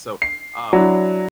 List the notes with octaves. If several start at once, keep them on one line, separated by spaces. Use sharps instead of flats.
C7
F#3 D4 E4